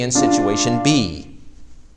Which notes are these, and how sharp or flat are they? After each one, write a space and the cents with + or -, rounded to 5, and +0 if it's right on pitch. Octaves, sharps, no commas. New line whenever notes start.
D4 +0 F4 -5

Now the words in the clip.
in situation B.